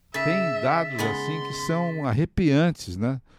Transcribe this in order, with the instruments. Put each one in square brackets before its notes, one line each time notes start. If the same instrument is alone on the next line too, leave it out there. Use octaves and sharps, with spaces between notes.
[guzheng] C#3 [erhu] E5 [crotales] A6 B6
[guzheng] C#3 G#3 B3 [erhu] C6 [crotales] A6